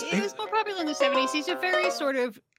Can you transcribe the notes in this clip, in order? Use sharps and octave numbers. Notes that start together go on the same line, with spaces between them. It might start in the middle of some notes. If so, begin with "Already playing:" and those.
Already playing: A#4
C3
F#3
F#3
D#5
C#5
C3 C5
C3
D#5
A#3 C#5